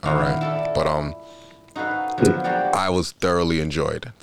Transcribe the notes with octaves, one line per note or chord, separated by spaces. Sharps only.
A#2 D#3 E4 F5 F#5 A#5
E4 A4 D5
D#4 F#4 A4 B4 F5
D3 F3 F#3 B3
A#3 F#4 G4 D5 F#5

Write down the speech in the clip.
All right." But um I was thoroughly enjoyed.